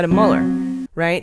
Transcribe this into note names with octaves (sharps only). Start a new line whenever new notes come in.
F#3 C4
C4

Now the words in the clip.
to Mueller, right?